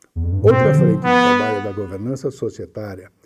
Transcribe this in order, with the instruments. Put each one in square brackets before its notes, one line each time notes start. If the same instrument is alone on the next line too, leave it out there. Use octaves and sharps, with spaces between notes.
[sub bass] E2
F2
G2
A2
[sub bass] B2 [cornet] C4
[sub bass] D3
F3
[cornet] B3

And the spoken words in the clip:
Outra frente de trabalho da governança societária